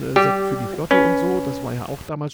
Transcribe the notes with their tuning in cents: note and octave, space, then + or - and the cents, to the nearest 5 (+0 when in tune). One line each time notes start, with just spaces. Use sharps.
G3 -20 G4 +0
C#4 +15 B4 +0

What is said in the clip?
äh, Sekt für die Flotte und so, das war ja auch damals